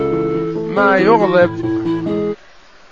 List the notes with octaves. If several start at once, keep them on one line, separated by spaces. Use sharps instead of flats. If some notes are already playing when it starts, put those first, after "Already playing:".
Already playing: C#2 A4
E3
E3
A3
C4 G#4
E3 G4
E3 F#4
A2 E4
F4
A2 E4
E3 E4
G#3 G#4